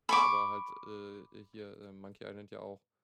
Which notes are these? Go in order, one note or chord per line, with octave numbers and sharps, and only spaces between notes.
B5 C#6 D6